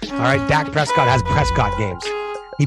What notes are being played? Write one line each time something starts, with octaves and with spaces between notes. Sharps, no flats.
C#4
B4
B4
G#4